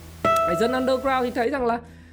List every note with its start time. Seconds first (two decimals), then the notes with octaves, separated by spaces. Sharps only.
0.25 E5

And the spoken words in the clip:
Người dân underground thì thấy rằng là